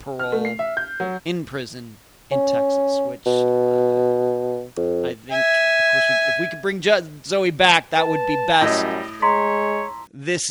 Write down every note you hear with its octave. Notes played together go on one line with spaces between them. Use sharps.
F6
A3
C7
E5
G6
F#3
C#4
B2
F2
E5 G#5
B4 A5
F#2 A2 G3 D#5
G#3 C#5 A#5 C6 B6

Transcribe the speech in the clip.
parole in prison in Texas, which uh, I think, of course, we, if we could bring Zoe back, that would be best. This